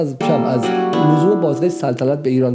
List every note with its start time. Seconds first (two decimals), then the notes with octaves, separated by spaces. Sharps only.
0.20 G3 A#3 A4
0.63 F#3 G3 C#4 F#4
0.93 B3 D4 E4